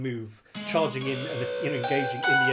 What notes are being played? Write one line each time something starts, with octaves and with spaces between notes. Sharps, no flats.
G#3
B4 C#5
G5
F#5 B5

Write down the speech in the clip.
move, charging in and you know engaging in the